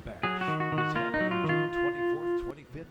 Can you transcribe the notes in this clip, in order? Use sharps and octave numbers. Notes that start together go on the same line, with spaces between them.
F#3 G#4
F#4
D#3
F#4
D#3
F#4
A#3 F4
D#4
F#3
F4
D#3
F4